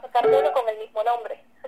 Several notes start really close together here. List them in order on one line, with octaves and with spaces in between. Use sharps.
F5 A4 F#5 G4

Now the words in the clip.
sacar uno con el mismo nombre.